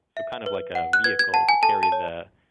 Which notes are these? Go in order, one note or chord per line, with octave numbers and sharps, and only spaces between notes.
E5
B4
F#5
F#6
B4 G#6
G#6
F#5 A5
G#5
A4 A5
A5
C#5